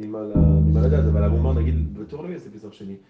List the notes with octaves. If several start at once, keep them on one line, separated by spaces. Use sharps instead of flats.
D#2 D#3 G#3 D4